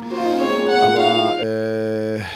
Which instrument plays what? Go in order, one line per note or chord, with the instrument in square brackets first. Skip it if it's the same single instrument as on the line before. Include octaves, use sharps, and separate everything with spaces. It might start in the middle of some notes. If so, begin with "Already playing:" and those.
Already playing: [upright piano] A#3
[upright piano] F#4 [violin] C5
[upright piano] F4
D#4
C#4
[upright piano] G#3 C4 [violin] C#5
[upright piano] A#3
G#3
[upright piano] A#3 [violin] F#5
[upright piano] F4 G#4
[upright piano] D#4 F#4 [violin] F5
[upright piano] F4 G#4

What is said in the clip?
aber äh,